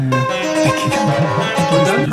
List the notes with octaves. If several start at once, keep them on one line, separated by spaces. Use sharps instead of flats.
C5
F#3
D#4
D#4
C5
C#4
A2
G2
A3
C#4
C#5
G4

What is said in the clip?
Eckiger, genau. Eckiges Und dann Lisp.